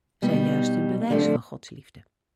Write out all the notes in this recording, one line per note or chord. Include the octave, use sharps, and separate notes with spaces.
B2 G3 B3 D#4
D3 F3 A3 C4